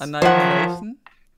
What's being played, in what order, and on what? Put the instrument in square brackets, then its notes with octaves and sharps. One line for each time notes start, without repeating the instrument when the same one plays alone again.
[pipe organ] D#3 F#3 E5 [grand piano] F3 [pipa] C5 F#5